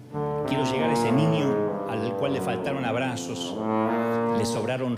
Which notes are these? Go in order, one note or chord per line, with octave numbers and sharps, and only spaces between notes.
D3
C3
A#2
A2
G#2
G2
F#2
F2
A2
A#2